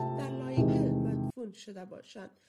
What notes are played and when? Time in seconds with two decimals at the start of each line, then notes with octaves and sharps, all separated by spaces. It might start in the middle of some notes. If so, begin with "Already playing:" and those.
Already playing: C3 A3 A5
0.57 E2 C3 D#3 G#3